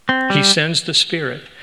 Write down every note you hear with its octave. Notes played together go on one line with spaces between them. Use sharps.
C4
G3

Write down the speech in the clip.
he sends the Spirit.